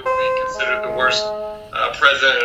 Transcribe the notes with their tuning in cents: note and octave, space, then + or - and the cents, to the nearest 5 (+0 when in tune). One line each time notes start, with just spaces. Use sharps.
C5 -15
G#3 +35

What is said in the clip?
will be considered the worst uh, president